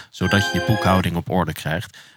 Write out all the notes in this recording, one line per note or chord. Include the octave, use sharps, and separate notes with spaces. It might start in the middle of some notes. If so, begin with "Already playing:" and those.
C4 F4 G#4 G6
G#6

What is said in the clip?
zodat je je boekhouding op orde krijgt.